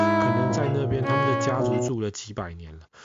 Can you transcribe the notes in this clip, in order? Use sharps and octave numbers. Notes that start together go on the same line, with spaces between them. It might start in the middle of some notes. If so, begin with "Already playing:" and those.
Already playing: G#2 E4
A#2
C#4
B2